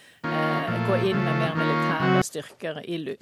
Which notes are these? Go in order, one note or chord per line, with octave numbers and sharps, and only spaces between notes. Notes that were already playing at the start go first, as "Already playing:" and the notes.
D#3 A#3 C#4 F4
A#2 F3 A3
C#3 F3 A3
D#3 A#3 C#4 F4
C#3 F#3 C4 F#4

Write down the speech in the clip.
eh, gå inn med mer militære styrker